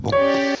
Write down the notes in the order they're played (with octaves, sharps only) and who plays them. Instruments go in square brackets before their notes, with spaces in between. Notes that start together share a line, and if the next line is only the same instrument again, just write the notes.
[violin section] C#4 G4 D5 [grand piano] C#5